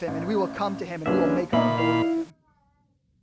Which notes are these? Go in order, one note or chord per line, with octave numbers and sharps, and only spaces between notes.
A1
D#2 C#3 F#3 C#4 D4 B4 E5
A#2 A#3 B3 D#4 D5 E5 B5 F#7
E4 F5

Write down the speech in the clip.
him, and we will come to him, and we will make our abode with him.